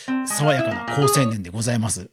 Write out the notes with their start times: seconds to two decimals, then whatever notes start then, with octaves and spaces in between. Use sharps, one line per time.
0.08 C4
0.30 G#3
0.43 F5
0.59 E4
0.71 A#3
0.88 A#2
1.02 G#4
1.15 C#5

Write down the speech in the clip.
爽やかな高青年でございます。